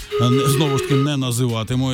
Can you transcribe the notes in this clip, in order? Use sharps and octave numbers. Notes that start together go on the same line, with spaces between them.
G#4
G#4
F#4
G#4
F#4
G#4